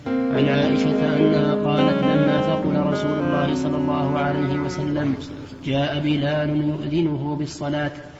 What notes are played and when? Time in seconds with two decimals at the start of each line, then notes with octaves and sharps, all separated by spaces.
0.06 A#3 C4
0.35 G#3
0.63 C4
0.91 G#3
1.20 G#3
1.48 G#3
1.77 F#3 C4
1.89 C#4
2.02 D#3 C4
2.15 C#4
2.27 C4
2.34 F2
2.63 F#3
2.91 F#3 G#3
3.19 F2 F3
3.48 F2 F#3
3.76 F2